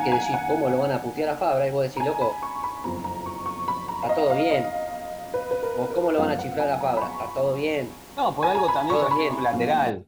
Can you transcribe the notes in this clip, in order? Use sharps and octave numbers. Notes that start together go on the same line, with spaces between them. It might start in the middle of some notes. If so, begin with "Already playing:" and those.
Already playing: F#2 D#3 A#3 F5 F#5 G#5 A#5
G#5
F#5
A#5
G#5
B5
C#6
B5
F#1 F2 F3 B3 A#5
A#5
C#6
C#6
B5
A#5
F5
D#5
F5
D#5
B4
B4
A#4
A#4
F#2 F3 G#3 B3 F5
F#5
G#5
A#5
B5
C#6
G#5
A#5
B5
C#6
B5
B1 A#2 F3 B3 F5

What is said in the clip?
que decís, ¿cómo lo van a putear a Fabra? Y vos decís, loco, está todo bien. O ¿cómo lo van a chiflar a Fabra? Está todo bien. No, por algo también trajeron un lateral.